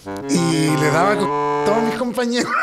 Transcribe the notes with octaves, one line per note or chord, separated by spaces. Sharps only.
G2
C#3
C3
C#3
C3
C#3
D3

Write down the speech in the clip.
Y le daba a todos mis compañeros.